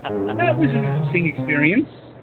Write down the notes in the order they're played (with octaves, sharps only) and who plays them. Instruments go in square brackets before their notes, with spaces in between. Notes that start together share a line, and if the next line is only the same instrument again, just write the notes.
[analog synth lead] G#2
G2
G#2
A2
B2
C#3
C#3
C#3
D#3
C3